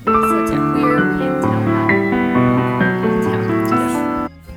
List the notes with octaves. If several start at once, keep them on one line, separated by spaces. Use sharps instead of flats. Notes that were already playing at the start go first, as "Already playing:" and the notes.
A3 E6
D6
E6
E4
D3
D3
D6
E6
F#3 F#6
C4
A2
E4
G3 B6
B3
B2
B2
F#3 G6
A3
A2
E4
B3 E6
D4